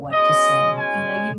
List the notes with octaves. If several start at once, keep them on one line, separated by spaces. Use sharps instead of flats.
B2 G#3 C#4 D#5
G#5